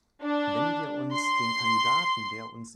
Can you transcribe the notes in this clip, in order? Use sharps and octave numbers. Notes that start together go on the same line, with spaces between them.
D4
C6